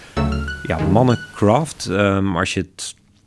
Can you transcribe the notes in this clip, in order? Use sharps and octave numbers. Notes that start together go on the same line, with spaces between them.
D2 C#3 F#3 A3 E6
F6
F#6
G2 D#3 G#3
F#6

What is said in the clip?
Ja, Mannencraft. Um, als je het